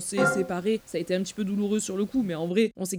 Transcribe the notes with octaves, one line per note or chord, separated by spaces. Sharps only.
C4 F#4 G4 F5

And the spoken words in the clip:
s'est séparés. Ça a été un petit peu douloureux sur le coup, mais en vrai, on s'est